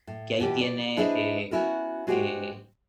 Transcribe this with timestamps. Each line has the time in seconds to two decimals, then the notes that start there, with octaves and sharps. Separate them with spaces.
0.07 A2
0.40 B2 E3 G4
0.61 D5
0.97 D4 E4 G#4 B4 C5 D#5
1.51 B3 C#4 E4 F#4 A#4
2.07 G#3 F#4 G4 C5 F#5